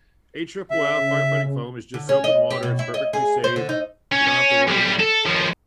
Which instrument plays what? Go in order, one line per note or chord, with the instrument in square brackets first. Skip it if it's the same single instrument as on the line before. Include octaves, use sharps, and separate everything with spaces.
[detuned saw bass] C#3 [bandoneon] E5
[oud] D3
C#4
D#5
G4
B2
E4
D#5
G#4
C5
D3
D#4
[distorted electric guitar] C#4
C#4
B1 G3
A4
D#2 F3